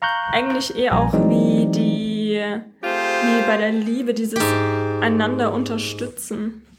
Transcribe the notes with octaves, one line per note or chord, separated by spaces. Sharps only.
F5 A#5 C#6 F#6 G6
A#1 G3 G#5 A#5
E3 F#3 G#3 C4 D#4 D5
A3 C4 F4 G4 G#4 C5
G#2 G4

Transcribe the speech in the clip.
eigentlich eher auch wie die, wie bei der Liebe, dieses einander unterstützen.